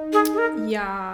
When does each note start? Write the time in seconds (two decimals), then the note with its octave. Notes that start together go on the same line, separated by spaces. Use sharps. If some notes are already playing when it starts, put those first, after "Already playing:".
Already playing: D#4
0.13 G#4
0.33 G#4
0.38 A#4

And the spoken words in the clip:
ja,